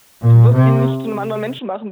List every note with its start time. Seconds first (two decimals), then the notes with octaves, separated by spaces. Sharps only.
0.23 A#2
0.54 C3